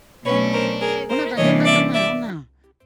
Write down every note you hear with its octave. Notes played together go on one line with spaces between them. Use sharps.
B2 F#3 A3 C#4 B4 C#5
A#4 C5
G#4 A#4
A#4 C5
C3 E3 G3 A#3 D4 C#5 D#5
D5 E5
D5 E5